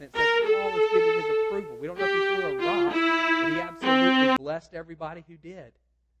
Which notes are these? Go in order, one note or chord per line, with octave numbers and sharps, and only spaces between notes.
A#4
A4
G4
F4
E4
C4